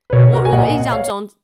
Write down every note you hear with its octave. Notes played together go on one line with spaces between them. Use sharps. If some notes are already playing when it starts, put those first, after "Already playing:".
B4
B2 A#4 C#5
F#4 A#4
G#5
A#2 D#5 F#5
C#5 F5